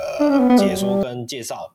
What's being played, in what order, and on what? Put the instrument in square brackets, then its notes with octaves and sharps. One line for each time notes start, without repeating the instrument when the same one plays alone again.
[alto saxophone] D4
C#4
B3
B3
G3
F#3
G3